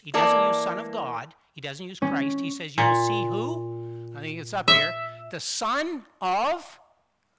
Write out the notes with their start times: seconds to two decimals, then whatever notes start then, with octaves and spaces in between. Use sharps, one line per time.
0.14 E3 A#3 A4 D5
2.02 C#4
2.78 A#2
4.68 E5